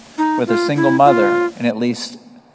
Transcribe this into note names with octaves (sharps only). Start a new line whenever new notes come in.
D#4
F4
E4
F4